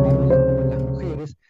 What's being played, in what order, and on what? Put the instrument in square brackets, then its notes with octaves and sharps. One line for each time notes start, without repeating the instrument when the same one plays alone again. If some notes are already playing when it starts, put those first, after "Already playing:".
Already playing: [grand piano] C#2 C3 F3 C#5
C5